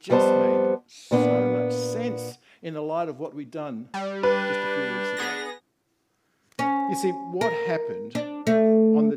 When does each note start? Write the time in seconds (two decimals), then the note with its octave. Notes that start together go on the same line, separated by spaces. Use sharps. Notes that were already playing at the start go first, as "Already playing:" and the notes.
0.10 F2 G3 B3 C5 A5
1.11 A#2 B3 D4
3.94 G3
4.23 D4 B4
5.17 B3 G#4 A#6
6.59 C#4
7.41 A#4
8.15 D4
8.47 A3